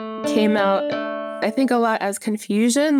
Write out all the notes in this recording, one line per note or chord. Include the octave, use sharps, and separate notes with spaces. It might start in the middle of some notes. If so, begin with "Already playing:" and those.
Already playing: A3
D4
D4
A3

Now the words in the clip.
came out, I think, a lot as confusion.